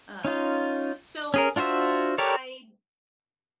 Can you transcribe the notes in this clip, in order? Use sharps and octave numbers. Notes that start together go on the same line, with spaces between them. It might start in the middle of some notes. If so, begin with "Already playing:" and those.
C#4 D#4 F4
C#4 G#4 A#4
D4 F4 F#4 C5 E5
G4 A4 A#4 C#5 D5